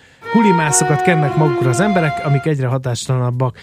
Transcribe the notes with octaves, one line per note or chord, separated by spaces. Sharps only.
A#4
F#4
F4
F5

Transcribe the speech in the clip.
kulimászokat kennek magukra az emberek, amik egyre hatástalanabbak.